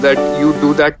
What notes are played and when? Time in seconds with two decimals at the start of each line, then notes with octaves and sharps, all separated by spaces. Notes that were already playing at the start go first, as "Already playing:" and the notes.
Already playing: G3
0.16 D4 F#4 A4 D5
0.55 G3